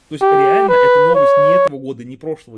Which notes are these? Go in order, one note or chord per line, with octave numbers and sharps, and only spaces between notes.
G4
B4
C#5